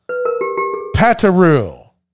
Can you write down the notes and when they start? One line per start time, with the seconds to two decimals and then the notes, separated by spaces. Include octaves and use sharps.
0.09 B4
0.25 A#4
0.41 G4
0.57 G4
0.73 G#4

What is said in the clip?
Pataru.